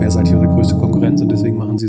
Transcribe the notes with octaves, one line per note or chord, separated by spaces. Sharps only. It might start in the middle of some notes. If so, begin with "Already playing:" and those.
Already playing: F2
F#1
G#2
A#1
G#2